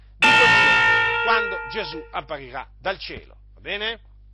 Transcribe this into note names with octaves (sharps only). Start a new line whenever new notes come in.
A#4 A5